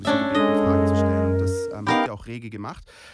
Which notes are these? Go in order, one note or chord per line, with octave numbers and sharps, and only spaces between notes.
A3 C#4 D4 E5
G#3 D4 A4 D#5
F#2
A#4
B3 D#4 G4 A#4 F5 B5